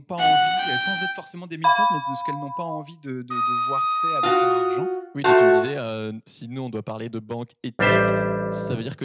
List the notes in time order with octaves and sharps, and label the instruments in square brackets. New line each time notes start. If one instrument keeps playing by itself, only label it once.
[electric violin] F#5
G5
[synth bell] F5 B5
[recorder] D#6
[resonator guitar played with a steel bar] F4 F#4
[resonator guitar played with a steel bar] A3 F4 F#4 [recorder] A5
[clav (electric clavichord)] A1 G3 D4 G4 C5 E5